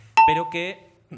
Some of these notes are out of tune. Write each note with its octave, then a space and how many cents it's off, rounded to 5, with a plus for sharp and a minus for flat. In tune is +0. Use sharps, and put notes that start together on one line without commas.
A5 +25